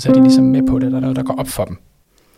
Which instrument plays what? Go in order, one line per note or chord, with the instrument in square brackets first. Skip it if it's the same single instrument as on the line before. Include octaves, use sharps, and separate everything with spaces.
[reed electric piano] C4